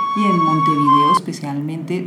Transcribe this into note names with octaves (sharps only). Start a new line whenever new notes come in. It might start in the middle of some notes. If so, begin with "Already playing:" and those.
Already playing: C#6
C6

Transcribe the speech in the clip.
y en Montevideo especialmente